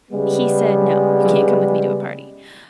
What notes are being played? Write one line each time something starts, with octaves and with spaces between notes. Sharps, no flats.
C#3 G3 G#3 B3